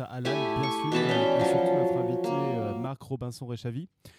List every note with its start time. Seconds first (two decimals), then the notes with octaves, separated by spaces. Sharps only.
0.25 A3 E4 G4 G#5
0.63 C#6
0.92 B2 E3 A5 B5
1.09 C#4 D5 G5
1.39 F3 F#3
2.24 A#3